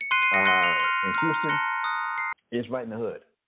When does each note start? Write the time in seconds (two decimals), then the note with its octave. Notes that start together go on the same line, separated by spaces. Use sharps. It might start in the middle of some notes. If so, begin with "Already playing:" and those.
0.01 C#7
0.11 C6 F#6 C7 D#7
0.22 C7 D#7
0.34 A#6 C#7
0.45 C6 F#6 A#6 C#7
0.63 C#7 F7
0.80 C6 F6
1.15 A#5 F6
1.49 A5 C6 F#6 A#6 C#7
1.84 A#5 D#6 F#6
2.18 C7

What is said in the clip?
uh, in Houston, it's right in the hood.